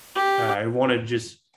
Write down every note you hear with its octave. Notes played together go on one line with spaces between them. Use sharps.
G4